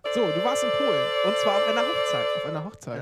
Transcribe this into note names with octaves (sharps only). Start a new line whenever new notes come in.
A4 C5 D5